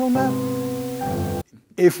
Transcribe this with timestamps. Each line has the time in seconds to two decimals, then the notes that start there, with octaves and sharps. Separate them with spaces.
0.15 G#2 C3 B3 C6
1.01 G1 F2 G5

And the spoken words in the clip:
on that? If,